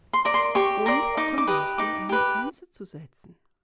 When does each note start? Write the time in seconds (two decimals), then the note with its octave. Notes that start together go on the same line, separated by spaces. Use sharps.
0.13 C6
0.25 A#4 D5
0.34 C6
0.55 G4 C#6
0.86 A#4 D5 C6
1.17 D#4 D6
1.38 D6
1.47 G4 B4 D#6
1.78 D#4 D6
2.09 G4 B4